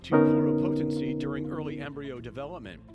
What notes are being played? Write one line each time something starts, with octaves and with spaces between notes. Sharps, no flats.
D3 B3 C#4 D#4 A#4